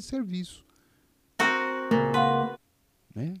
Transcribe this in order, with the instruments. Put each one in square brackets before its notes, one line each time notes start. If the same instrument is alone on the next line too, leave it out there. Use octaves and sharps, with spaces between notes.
[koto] C4 F#4 A#4
[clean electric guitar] C#2 A#3 [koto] A#2
[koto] B4 [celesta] F5 F#5 C6